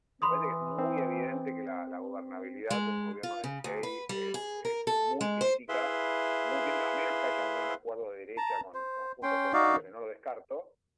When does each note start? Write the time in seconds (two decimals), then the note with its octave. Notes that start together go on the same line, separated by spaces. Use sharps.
0.22 E3 B5 C6 D#6
0.78 C4
2.70 G#3
3.23 F4
3.44 C#3
3.64 D2
3.83 B4
4.09 G3
4.34 G#4
4.65 A#4
4.87 A4
5.21 G#3
5.41 C5
5.69 E4 G#4 B4 E5 F5 C6
8.37 A5 A#5
8.74 C5
9.23 C#4 G5 C6
9.53 D#4 F#4 D5 F5